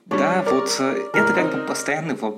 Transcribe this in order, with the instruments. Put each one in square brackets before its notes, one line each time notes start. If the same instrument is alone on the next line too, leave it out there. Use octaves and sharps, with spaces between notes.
[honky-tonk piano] G3 D4 [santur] C#5
[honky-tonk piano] A#4 [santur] D5
[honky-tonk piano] A2 E3 [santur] A#4
[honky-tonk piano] C4 D#4